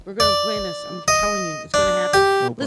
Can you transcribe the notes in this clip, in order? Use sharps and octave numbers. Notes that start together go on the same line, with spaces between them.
D5
D#5
D4
G4